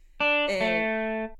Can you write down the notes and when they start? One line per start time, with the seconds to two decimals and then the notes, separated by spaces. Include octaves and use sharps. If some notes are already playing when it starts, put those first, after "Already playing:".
0.20 D4
0.61 A3